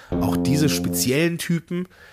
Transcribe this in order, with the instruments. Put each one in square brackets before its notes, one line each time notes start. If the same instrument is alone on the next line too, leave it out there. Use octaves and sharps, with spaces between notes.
[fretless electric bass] F2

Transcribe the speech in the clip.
auch diese speziellen Typen,